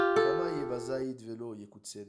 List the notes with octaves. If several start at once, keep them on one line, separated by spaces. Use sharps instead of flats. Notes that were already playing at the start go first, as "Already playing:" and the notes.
Already playing: F4 G4
A4